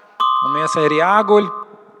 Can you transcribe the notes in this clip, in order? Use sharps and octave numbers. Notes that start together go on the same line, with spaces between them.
C6 D6 D#6